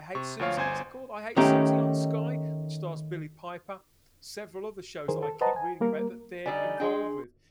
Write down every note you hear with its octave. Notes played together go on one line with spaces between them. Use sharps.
C3 C#6
D2 F3 C#5 F5
G1 C5 G#5 G#6
D#3 A3 C#4 D#4 G4
D#3 E3 G#4 A#4 C5
A4
B4 C5 D#5 F#5 A5 A#5
G#5
G3 A#3 A#4
D3 G3 D#4 D#5 G#5
G#3 D4 G#4 G5 C6